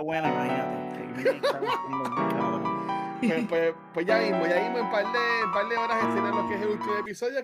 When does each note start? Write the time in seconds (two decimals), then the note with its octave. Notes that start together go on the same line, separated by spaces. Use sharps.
0.14 G5
0.25 D3 F#3 B3 D4 F#5 A#5
0.49 E5 G5
1.69 A#5 C#6
1.93 B5 D6
2.12 D6
2.17 C#3 E3 G3 A#3 E4 A#5 C#6
2.40 B5 D6
2.65 B5 D6
2.89 G5 B5
4.09 F#3 C#4 E4 C#5 E5
4.33 E5 G5
4.56 F#5 A#5
4.81 G5 B5
5.05 B5 D6
5.17 C#6 E6
5.30 B5 D6
5.41 C#6 E6
5.53 B5 D6
5.77 A#5 C#6
5.91 C#6
6.00 A#2 A#3 E4 B5 D6
6.18 B5 D6
6.33 A#5 C#6
6.81 B5
6.89 C#6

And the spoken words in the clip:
buena, imagínate. Que me está gustando un cabrón. Pues, pues, pues ya mismo, ya mismo en par de, en par de horas estrenar lo que es el último episodio,